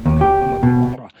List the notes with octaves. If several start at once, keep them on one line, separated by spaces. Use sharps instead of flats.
D#2
G4
B2